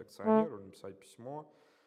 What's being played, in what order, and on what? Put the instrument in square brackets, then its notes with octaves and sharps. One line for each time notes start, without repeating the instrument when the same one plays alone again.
[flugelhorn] A3